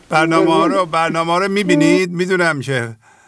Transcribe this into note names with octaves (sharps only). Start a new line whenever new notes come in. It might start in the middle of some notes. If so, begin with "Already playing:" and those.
E4
D4